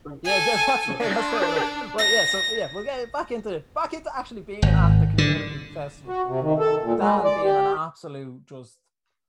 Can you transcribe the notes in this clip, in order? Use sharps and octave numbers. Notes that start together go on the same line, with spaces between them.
A4 G#5
D4
A#6
G#1
D3
F#4
C3
D#3
A4
A#2
G#3
D5
G4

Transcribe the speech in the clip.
So, Yeah, that, that's fair. That's fair enough. Right. Yeah. So yeah, we'll get back into back into actually being at the community festival. Dan being an absolute just